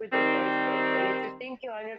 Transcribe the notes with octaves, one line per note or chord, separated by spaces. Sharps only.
D#3 G3 C4